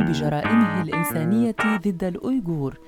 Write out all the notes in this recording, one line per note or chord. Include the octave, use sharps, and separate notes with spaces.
D#2
G#2 G#3 D4 D#4
D4
A#2
G3 G#3 A#3 A4 A#4